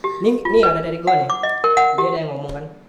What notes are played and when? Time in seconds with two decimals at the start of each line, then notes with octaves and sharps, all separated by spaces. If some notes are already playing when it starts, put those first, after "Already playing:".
0.04 G4
0.45 F4
0.63 B4
1.07 F#5
1.30 D6
1.43 D#5
1.64 A#4
1.77 F#5
1.98 G4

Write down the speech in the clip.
Nih, nih ada dari gua nih. Jadi ada yang ngomong kan,